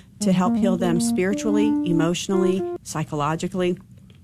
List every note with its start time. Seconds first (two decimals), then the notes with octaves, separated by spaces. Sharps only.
0.20 G#3
0.28 F#3
0.45 A#3
0.57 G#3
0.62 A#3
0.79 A#3
1.31 D4
2.33 F4
2.59 F4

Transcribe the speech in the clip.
to help heal them spiritually, emotionally, psychologically.